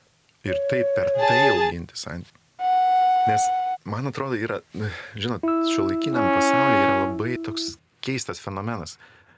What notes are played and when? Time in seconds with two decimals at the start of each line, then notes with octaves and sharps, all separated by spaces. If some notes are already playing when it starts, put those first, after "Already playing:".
0.47 C#5
1.18 G#4 A5
2.61 F#5
5.43 E4 E6
6.16 C#4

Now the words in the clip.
Ir taip per tai auginti santykių. Nes man atrodo yra, žinot, šio laikiniam pasaulyje yra labai toks keistas fenomenas.